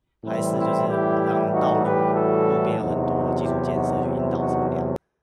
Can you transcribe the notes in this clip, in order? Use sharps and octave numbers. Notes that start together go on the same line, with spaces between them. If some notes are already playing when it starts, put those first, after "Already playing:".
A2 E3 G3 C4 E4
C4 E4
E4 G4
D#4 F#4
G4 B4
F#4 A4
E2 C3 F#3 D#4 F#4
E4 G4
D#4 F#4
C4 E4
D#4 F#4